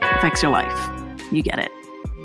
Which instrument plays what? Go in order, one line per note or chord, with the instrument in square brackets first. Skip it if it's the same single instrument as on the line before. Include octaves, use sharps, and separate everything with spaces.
[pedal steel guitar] F#4 B4 C#5